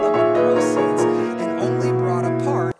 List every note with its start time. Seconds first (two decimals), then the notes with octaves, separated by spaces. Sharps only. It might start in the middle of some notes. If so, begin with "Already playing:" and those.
Already playing: A#3 D#4 G#4 C#5 E5
0.14 A#2 C#5 E5
0.34 A#3 B4 D#5
0.55 D#4 A#4 C#5
0.76 G#4 A#4 C#5
0.98 A#2 A#4 C#5
1.19 A#3
1.39 E4
1.60 B2
1.81 B2
2.02 A#3
2.23 E4
2.44 B2